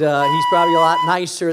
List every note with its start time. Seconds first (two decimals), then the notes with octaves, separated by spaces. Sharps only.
0.20 B5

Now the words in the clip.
uh, he's probably a lot nicer